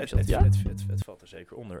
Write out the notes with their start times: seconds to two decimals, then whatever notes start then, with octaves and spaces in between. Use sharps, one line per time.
0.14 G2
0.29 A2
0.40 G2
0.66 G2